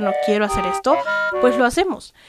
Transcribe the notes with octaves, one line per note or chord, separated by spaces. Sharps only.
D5 D#5 F#5
G4 G5 A#5 D#6
C#5 F5 B5
D#5 B5 F6
F#4 D5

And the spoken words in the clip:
no quiero hacer esto, pues lo hacemos.